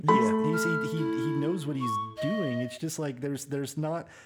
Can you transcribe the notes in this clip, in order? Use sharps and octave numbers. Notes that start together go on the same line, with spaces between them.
A3 B5
F6
E4
C#6
D#5